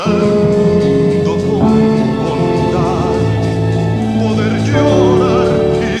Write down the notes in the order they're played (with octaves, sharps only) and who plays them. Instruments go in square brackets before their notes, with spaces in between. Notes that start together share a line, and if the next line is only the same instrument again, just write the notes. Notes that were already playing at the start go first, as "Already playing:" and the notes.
[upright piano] F2 G#3
F#1 G#3
F#1
F2
C#3
F#1
F#1
C#3
D2 A3
D2
C3
C3
F3
D2
D2
D2
A1
A1
A1
A1
A2
A2
A1
A1
D2 D4
F#3
D2
D2
D2
D3